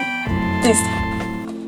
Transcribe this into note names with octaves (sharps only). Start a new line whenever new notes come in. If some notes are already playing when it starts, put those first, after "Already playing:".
Already playing: G5 B5
F#2 F#3 A5 C6
A2 F#3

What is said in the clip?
Dice,